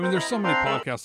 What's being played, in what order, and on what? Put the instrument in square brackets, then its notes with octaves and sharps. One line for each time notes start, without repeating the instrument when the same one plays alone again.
[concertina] C4 A#4 C5
E4 D#5 A#5 B5
F4 A#4
C4 D4 F5 A#5 C6
G#3 A4 A#4 A#5 B5 E6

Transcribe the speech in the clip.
mean, there's so many podcasts